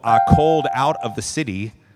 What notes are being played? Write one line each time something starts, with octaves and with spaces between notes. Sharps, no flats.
F5 G5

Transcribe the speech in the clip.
are called out of the city